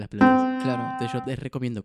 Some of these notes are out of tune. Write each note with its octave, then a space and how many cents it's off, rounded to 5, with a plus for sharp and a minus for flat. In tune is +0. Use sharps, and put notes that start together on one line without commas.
C4 -25